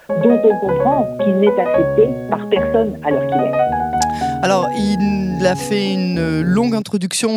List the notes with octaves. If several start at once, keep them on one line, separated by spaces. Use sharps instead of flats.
G#3 C#5
C#5
D#5
B3
G#5
C#2 B4
C#5
B2 D#5
G#3 C#5
B3 B4
D#5
C#2 C#5
B2
G#3
D#2 C#5
D#2
C#3 C#5
F#5
B3 D#5
D#5
F#5
D#2
G#5
F#5
D#2 F#5
G#5
C#3 F#5
B3
G#5
D#2
D#2
C#3
B3
C#4
D#2
C#3